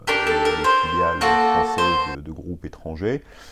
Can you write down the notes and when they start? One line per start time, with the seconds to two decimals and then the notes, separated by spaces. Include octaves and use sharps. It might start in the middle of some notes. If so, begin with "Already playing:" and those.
0.07 D4 G4 A#4
0.27 A4
0.45 A#4
0.64 C5
1.21 A#3 F#4 A4
1.78 C5